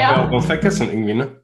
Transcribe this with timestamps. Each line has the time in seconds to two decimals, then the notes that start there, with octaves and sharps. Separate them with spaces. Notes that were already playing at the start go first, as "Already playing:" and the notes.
Already playing: A#2
0.16 D#3 F#3
0.23 B1
0.39 D#3 F#3
0.55 B1
0.62 E3 G#3